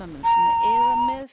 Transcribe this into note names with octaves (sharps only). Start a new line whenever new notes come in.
A#5